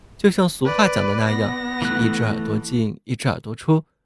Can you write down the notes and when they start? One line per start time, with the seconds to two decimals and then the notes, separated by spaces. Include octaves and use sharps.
0.65 B4 D5
1.28 B3 A#6
1.82 E3 A3 F#6